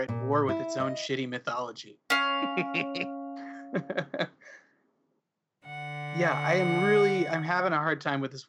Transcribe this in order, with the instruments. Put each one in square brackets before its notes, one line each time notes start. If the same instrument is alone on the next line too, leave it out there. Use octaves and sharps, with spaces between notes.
[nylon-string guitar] A#2
E4
D#5
[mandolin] C#4 F5
[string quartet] D3 F#5